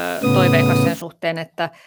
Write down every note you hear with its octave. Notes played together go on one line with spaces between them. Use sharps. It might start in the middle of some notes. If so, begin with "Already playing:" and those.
A2 C#3 B3 D#6